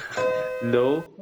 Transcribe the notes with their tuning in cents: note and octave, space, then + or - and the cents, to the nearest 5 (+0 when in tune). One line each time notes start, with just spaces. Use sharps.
C5 -45 D#5 +5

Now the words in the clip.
Low.